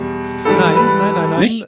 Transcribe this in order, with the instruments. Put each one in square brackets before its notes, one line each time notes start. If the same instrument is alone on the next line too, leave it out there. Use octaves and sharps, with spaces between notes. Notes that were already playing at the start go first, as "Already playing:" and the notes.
Already playing: [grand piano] E2 B2 G3
G#2 E3 G3 A4
B4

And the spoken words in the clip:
Nein, nein, nein, nein.